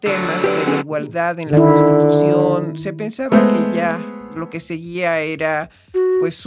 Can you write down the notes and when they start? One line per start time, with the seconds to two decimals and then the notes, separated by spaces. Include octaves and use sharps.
0.07 D3 F#3
0.44 G4 B4 D5
0.67 B3 C#4 G#4
1.53 D3 D#3 E4
3.32 G#3 A3 B3 C5
5.94 F#4